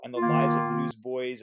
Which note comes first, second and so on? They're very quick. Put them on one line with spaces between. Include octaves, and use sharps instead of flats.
F4 A#3 D#3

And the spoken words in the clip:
and the lives of newsboys